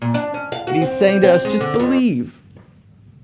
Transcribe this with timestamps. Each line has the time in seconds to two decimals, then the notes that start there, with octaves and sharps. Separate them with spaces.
0.02 A#2
0.14 D4
0.34 C#4
0.52 F5
0.67 F#4
0.81 C4
1.09 G3
1.23 C4
1.45 G#3
1.60 D3
1.80 F2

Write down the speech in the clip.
And he's saying to us, just believe.